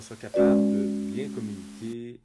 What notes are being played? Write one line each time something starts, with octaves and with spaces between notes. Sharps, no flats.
G#3 C#4 F#4 B4 D5